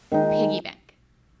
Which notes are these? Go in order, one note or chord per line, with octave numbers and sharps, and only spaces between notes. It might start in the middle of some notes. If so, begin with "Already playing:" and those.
D#3 G#3 D#4